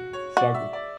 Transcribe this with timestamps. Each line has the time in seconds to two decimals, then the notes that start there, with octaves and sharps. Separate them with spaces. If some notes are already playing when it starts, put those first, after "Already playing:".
Already playing: F#4
0.13 C#5
0.37 F#4 D5
0.54 E5
0.73 D5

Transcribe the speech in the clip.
Sehr gut.